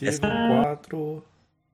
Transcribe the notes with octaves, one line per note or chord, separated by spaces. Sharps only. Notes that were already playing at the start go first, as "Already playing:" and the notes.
G#3
A#3